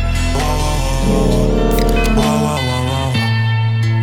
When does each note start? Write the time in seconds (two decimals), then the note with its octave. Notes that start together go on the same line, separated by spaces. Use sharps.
1.02 D2 F#3 G#3
1.42 A#3
2.05 A3